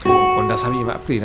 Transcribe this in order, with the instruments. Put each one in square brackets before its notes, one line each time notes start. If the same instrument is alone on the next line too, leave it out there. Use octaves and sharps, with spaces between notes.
[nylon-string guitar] F#4 F#5